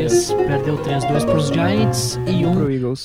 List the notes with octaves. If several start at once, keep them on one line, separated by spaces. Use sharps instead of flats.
D#3 F4
G#2 G#4
F#4
G#2
G#4
D#3 A#4
D#3 B4
F5
D#3
F5
A#3 D#5
G#2 C#5
C#4
D#5
G#2
B2 F5
B2
B2
B2 D#5
B2 F5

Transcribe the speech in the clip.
3. Perdeu 3, 2 pros Giants e, E um pro Eagles.